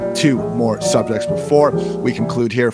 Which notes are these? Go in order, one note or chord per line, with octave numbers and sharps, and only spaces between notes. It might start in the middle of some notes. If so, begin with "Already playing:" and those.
Already playing: B1 A#2 G3
A#1 A2 E3 G#3 D#5
D#5
B1 A#2 F#3 D5
D#5
D5
F2 C#3 E3 G3 D5
A4
G4
A#1 A#2 F3 G#3 G4
C3 E3 G3